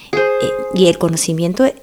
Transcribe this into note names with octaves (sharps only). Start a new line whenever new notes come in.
G#4 C5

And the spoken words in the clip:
Eh, y el conocimiento